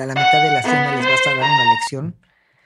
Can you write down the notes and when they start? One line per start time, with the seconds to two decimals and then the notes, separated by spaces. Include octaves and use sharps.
0.16 F#5
0.64 B3
1.02 C5
1.41 A#5